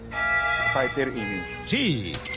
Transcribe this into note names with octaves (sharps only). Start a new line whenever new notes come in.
E5 F5 G#5 D6
G#4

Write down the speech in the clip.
Fighter y Muse. Sí.